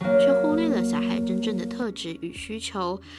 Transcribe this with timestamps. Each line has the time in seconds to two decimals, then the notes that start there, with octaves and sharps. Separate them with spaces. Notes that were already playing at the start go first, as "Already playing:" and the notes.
0.01 F#3 A#3